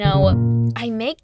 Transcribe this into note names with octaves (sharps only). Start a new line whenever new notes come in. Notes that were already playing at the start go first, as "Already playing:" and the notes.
D3
C#3
F#2
A#2